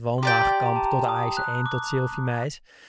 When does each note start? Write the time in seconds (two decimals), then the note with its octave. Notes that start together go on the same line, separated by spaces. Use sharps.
0.18 C6
0.23 G4 D5 G5 A#5
0.66 A#5
0.76 A5
0.85 A#5
1.08 D#6
1.37 F#6
1.66 D6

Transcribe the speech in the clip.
woonwagenkamp tot Ajax 1 tot Sylvie Meis.